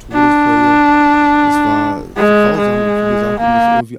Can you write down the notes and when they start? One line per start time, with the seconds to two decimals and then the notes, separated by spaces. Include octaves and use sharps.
0.13 D4
2.17 G#3
2.58 G#3
3.40 A#3